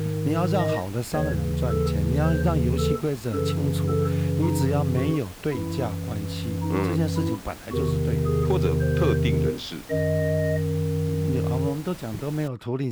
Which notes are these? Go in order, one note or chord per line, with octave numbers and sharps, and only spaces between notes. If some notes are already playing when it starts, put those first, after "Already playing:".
Already playing: G#2 D#3
D#5
D#2 C#3 E3 C#5
A4
C5
A4
F#2 C#3 E3 A4
A4
D#4
F#4
F#2 E3 E4
D#4
E4
E2 C3 D#3 F#4
G#4
C5
F#2 D#3 D#5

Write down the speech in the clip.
你要让好的商人赚钱，你要让游戏规则清楚。你只要没有对价关系，嗯，这件事情本来就是对的。或者特定人士，你啊，我们都讲都没有图利。